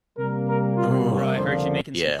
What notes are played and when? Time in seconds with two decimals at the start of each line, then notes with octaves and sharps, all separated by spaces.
0.18 C3 G3 A#3 A#4
0.48 A#4
0.77 F4
1.36 F2 D3 F3 A#3 C5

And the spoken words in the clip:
Bro, I heard you making yeah.